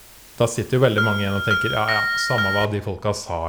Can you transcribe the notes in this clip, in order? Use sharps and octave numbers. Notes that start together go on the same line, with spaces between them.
F6
F6
A#6
F6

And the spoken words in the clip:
Da sitter jo veldig mange igjen og tenker ja, ja, samme hva de folka sa,